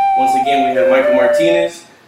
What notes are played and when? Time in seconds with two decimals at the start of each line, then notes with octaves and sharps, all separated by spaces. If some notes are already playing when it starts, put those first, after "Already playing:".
Already playing: G5
0.45 F5
0.74 C5
1.03 D5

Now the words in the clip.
Once again, we have Michael Martinez.